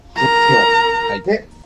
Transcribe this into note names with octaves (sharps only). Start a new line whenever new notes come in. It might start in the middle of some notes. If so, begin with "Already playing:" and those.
A#4 A#5